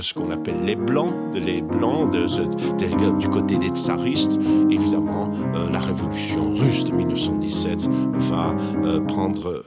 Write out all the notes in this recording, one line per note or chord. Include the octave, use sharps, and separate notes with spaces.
D#3 A#3 C#4
A#2 G3 A#3
A#2 G3 A#3
D#3 A#3 C#4
D#3 A#3 C#4
G2 F3 C4 D#4
G2 F3 C4 D#4
C#3 F3 G#3 C#4
C#3 F3 G#3 C#4
G2 G3 C4 D#4
G2 G3 C4 D#4
C#3 F3 C4
C#3 F3 C4
G#2 D#3 G3 C4 D#4
G#2 D#3 G3 C4 D#4
G2 D#3 G#3 D#4
G2 D#3 G#3 D#4
C3 G3 C4
C3 G3 C4
G#2 D#3 G#3 C#4
G#2 D#3 G#3 C#4
C3 F3 A#3 D#4
C3 F3 A#3 D#4
F2 D#3 G#3
F2 D#3 G#3
C3 D#3 G3 C4
C3 D#3 G3 C4
G#2 D#3 G3 C#4
G#2 D#3 G3 C#4
C#3 G#3 D#4